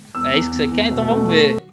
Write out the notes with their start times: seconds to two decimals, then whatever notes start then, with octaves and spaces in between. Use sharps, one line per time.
0.15 E2 E6
0.34 E2
0.53 E2
0.72 E2
0.91 B2
1.10 A3
1.29 A3